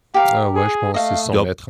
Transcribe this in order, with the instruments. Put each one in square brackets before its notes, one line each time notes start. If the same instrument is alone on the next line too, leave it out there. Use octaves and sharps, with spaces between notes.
[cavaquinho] G4 A#4 [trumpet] F5
[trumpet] G#4
[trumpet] A3 [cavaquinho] D#5 F5